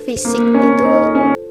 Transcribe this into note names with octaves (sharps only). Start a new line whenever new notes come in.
A#3
C#4
D#4
C#4